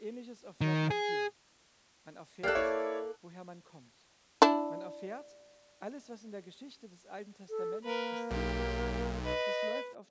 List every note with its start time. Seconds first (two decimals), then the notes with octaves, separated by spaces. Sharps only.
0.61 D#3
0.91 G#4
2.43 A#3 G4 A4 D5 F#6
2.55 E4 C#5 D5
4.42 D4 E4
7.50 A4
7.84 A#3 A#4 B4
8.31 B1 G4
9.25 B4 D#5